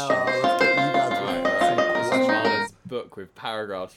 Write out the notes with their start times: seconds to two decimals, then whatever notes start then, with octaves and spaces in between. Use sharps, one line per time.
0.10 D#5
0.27 C5
0.44 F4
0.61 C5
0.77 F4
0.94 F4
1.11 F4
1.28 C4
1.45 D#5
1.61 F4
1.78 D#5
1.95 A#4
2.12 C4
2.29 D#4
2.45 A#4